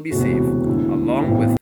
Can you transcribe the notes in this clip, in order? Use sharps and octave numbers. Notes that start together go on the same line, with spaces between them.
E1 D2 C3 E3 F#4
D2 D3 E4
B1 A2 E3 C4